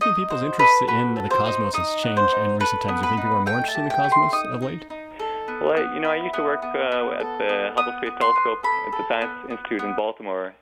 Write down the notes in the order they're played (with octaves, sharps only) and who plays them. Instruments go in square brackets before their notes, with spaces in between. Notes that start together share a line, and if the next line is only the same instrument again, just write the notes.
[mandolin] D#4 D#5
F#4 C5
A4 B4
F#4 B4
A4
C5
D#4
D#4 D#5
B3
C5
D#4
A4 B4
B3
B4
D#4
A3 G5
A5
G4
G5
A3
C6
D#4 D#6
D#4
D#4
A4
B3
B3
E4
B3
B3
B3
A4
B3
B3 D#6
B3
C6
B3
A4 B5
A4
B3
B3
B3